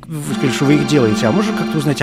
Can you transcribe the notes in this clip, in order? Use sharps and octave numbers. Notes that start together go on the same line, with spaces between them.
G3 A3 F4 G5 D6 F6